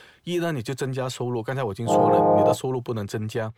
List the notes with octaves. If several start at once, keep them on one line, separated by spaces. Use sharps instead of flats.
G#2 D#3 F3 G#3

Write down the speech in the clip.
一呢，你就增加收入，刚才我已经说了，你的收入不能增加。